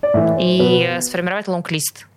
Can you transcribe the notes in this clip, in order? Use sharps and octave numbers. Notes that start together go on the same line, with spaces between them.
D5
A2 E3 E5
C5
B2 B4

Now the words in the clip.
и сформировать лонг-лист.